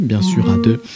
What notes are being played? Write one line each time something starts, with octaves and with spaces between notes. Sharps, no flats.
F#3
F3
A#3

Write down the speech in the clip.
Bien sûr, à deux,